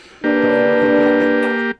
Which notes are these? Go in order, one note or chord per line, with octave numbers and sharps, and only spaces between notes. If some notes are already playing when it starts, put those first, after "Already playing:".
A#3 D4 G4 B4